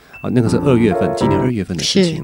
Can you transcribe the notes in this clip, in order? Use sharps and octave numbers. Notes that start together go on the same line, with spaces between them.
E7
A#1 F2
F4 A4 A#4 C#5 E5
F#1 D2 G3 E4 C5 A#5